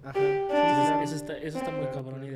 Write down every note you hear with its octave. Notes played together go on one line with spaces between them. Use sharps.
G4
D4
C4